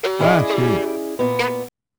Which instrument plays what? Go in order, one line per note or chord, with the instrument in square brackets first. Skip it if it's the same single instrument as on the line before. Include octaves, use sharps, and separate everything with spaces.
[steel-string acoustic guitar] C#4 E4 G#4 B4 D5 D#5
A#2 B3